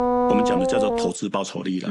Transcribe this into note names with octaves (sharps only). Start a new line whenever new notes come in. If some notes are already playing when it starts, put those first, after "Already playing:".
Already playing: B3
C4
C4
A#3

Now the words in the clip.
我们讲的叫做投资报酬率了。